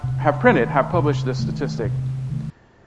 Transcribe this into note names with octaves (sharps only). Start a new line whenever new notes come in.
C3
D#3 A3
C3
D#3 A3
C3
D#3 A3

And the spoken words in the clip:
have printed, have published this statistic.